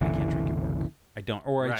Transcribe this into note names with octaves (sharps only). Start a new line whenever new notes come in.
F#1 C2 D3 E3